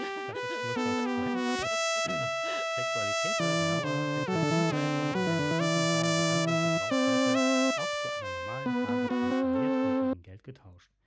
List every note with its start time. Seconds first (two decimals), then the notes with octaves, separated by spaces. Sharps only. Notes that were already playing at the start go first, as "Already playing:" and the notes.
Already playing: G4
0.33 B4
0.76 B3 A4
1.06 G4
1.35 F#4
1.64 E5
2.09 E5
3.39 E3 D5
3.84 D3 C5
4.27 F#3 A4
4.35 E3
4.42 D3
4.51 E3
4.72 D3 C4
5.15 F#3 B4
5.27 E3
5.39 D3
5.51 E3
5.60 D5
6.04 D5
6.47 E5
6.91 C4 D5
7.35 E5
7.78 D5
8.22 C5
8.66 B3 B4
8.89 B3
9.09 B3 F#4
9.31 C4
9.54 A4